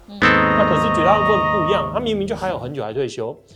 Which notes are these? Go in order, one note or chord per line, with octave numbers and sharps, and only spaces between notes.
D#2 G#2 B3 C4 A4 D#5 A#5 C#6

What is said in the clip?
嗯，那可是绝大部分不一样，它明明就还有很久还退休，